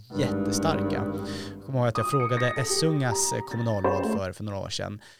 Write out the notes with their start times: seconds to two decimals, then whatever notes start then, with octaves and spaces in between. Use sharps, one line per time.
0.12 G#1 G2
1.95 D#6
2.20 C#7
2.37 A#6
2.57 A4
2.70 G4
3.12 A#5
3.51 A6
3.84 C5
4.04 A3